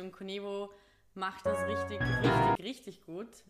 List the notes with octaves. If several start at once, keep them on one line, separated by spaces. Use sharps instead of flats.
F#2 C#5
A#1 B2 G#6
A1 D3 G3 B3 E4 F4 A#4